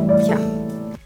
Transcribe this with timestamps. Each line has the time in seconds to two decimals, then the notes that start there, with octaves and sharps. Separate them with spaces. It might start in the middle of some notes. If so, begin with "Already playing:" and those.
Already playing: A2 E3 G3 E5
0.09 D5
0.29 A4